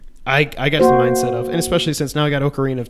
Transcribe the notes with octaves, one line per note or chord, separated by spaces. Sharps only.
A#3 F#4 C5